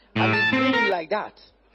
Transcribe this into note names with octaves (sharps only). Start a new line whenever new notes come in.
A2
A5
C4
A#4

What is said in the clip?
and he's wearing like that.